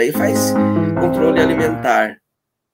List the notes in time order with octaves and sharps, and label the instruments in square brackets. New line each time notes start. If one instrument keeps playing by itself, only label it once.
[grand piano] G#2 [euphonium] C4
[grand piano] G#3
G#2
E3
[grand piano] C2 [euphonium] C4
[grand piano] G3
C2
A#2